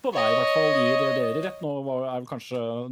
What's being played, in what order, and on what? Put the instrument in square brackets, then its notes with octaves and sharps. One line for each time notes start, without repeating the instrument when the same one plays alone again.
[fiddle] C#5 D#5